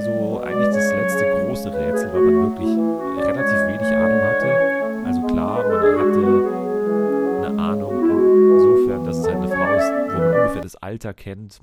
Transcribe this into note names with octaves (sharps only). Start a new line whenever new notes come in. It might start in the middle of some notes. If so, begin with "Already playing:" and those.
Already playing: G#3 D5
F#3
B2
G#3 D5
C#3 C#5
F#3
C#3
G#3
C#3
A3 B4
F#3 G#4
A3 F#4
F#3
A3 E4
E3
C#4 F#4
F#3 D5
G#3 C#5
E3
A3 C#5
D3
G#3
E3
C#4
A3
B3
G#3
D4
B4
G#3
A4
D4 G#4
F#4
G#3
F#4
B3 F#4
F#3 G#4
G#3 G#4
E3
C#4
F#3
G#3
C#3
B3 F#4
E4
G#3
F#4
G#3
E3
B3
E3
B3
A4
F#3
C#4 C#5
D5
A3
E5
B3 D5
A4
E3
B4
C#4 D5